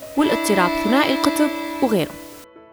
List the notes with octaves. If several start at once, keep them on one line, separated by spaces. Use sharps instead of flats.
D4 E4